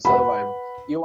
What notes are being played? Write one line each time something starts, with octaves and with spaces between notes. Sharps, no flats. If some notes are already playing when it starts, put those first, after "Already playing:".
B4 F#5 B5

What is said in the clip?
Survival. E eu